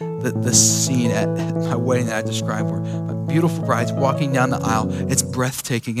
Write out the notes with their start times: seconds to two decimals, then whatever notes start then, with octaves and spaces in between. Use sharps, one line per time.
0.01 E3 A4
0.18 A2
0.35 A2
0.52 A2
0.70 E3
0.87 E3
1.04 E3 B4
1.22 E3
1.39 E3
1.56 E3
1.73 A2
1.90 A2
2.08 A2 C#5
2.25 A2
2.42 E3
2.60 E3
2.77 A2
2.94 E3
3.11 A2
3.28 E3
3.46 E3
3.63 A2 D#5
3.80 A2 E5
3.97 E3 D#5
4.09 D#5
4.14 C#3 C#5
4.32 C#3 B4
4.49 F#2 C#4
4.66 F#2 B3
4.84 F#2
5.01 F#2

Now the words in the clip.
the, the scene at my wedding that I described where my beautiful bride's walking down the aisle. It's breathtaking.